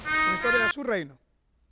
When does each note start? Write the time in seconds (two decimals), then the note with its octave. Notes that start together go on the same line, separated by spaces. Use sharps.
0.06 D#4
0.42 F4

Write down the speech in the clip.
una historia de su reino.